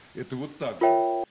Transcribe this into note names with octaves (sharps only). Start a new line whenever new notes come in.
F4 A#4 C#5 E5 G5